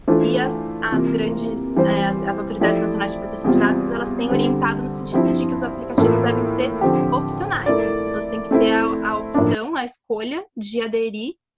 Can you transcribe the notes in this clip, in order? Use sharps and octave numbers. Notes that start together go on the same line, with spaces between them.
E3 A3 D4 F4 C5
C3 E3 A#3 F4 A#4
E3 G3 C4 G4 C5
F3 A3 E4 G4 D5
E2 C3 G3 C4 F4
D3 G3 C4
G2 F3 C4 E4
A2 E3 A#3 F4 A4
D3 F3 C4 G4
A3 E4 A#4 D5
A3 C4 E4
A2 F3 A#3 D4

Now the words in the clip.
e as, as grandes é, as, as autoridades nacionais de proteção de dados elas têm orientado no sentido de que os aplicativos devem ser opcionais, que as pessoas têm que ter a, a opção, a escolha de aderir